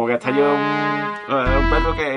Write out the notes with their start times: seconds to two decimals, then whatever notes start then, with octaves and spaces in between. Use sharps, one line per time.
0.24 G#3
1.46 F1 E4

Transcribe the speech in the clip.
porque está yo un, eh, un perro que